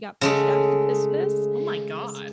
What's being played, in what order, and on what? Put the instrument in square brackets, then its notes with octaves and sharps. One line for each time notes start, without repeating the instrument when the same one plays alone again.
[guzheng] C#3 G#3 A3